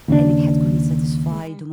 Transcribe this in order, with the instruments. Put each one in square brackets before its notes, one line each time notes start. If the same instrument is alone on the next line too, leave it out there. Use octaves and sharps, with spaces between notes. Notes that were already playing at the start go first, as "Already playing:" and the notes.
[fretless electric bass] D#2 C#3 D4